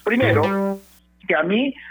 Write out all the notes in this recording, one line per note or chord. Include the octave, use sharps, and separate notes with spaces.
A2
G#2
G3